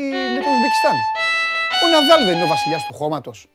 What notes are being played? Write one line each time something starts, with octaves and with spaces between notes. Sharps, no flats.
F#4
A5
E5
F#5
G#5